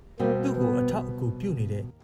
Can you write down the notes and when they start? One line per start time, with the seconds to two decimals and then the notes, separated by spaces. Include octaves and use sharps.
0.19 B2 G3 A#3 C4
0.56 B3